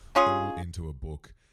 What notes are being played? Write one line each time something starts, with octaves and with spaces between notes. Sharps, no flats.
G#3 C#4 F4 G#4